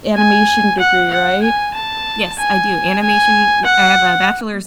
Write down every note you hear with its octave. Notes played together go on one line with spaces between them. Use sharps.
G#5
F#5
F#5
G#5
A5
G#5
G#5
F#5